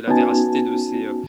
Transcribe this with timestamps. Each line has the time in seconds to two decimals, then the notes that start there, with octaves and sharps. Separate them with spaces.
0.08 B3 C#4 D#4 F#4 G#5 A5